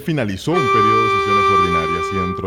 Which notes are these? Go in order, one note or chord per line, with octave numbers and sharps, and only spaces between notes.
G4 D6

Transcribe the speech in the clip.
finalizó un periodo de sesiones ordinarias y dentro